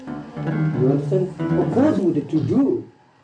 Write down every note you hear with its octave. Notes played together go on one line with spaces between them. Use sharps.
D2 D3
D2 D3
E3
D#2 D#3
D2 D3
E2 E3
E2 E3
D2 D3
G#2
A2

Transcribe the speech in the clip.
You understand? Of course, with the to do,